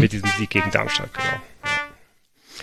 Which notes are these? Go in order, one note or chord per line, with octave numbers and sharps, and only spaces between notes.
G4
D#4
D4
C4
D4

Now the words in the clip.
mit diesem Sieg gegen Darmstadt, genau. Ja.